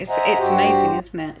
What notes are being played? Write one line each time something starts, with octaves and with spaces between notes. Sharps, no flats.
C5 D#5 E5 F#5 G#5 A#5
G2 F#4 G4 C5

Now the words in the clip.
It's it's amazing, isn't it?